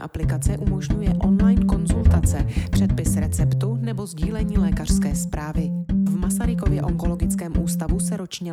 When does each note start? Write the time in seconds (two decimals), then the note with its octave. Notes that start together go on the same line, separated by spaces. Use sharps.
0.23 C3
0.46 D3
0.67 D3
0.90 E3
1.06 F3
1.22 G3
1.39 G3
1.57 G3
1.72 E3
1.90 F2
2.05 E2
2.23 F2
2.39 A2
2.56 F2
2.73 G2
2.89 B2
3.06 G2
3.22 F2
3.39 C3
4.22 E3
4.39 F3
4.55 G3
4.72 A3
4.89 G3
5.11 F3
5.33 E3
5.55 F3
5.89 G3
6.22 G3
6.44 F3
6.66 D3
6.88 E3
7.05 F3
7.22 G3
7.55 F3
7.89 F3